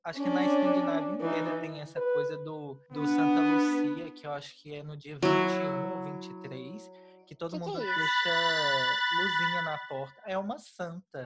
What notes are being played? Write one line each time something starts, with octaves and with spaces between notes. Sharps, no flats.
C#4 D4
E3 D#4
B4
B3 D4
F#3 E4
B5 F#6 A6